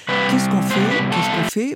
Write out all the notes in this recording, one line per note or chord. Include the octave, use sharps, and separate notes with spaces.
C3 G3 C4 B4
C3 G3 B3 C5
B4
A4
F3 A3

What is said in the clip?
Qu'est-ce qu'on fait Qu'est-ce qu'on fait?